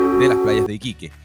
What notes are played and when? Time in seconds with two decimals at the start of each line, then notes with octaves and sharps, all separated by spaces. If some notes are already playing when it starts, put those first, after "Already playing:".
Already playing: C#4 F#4 A4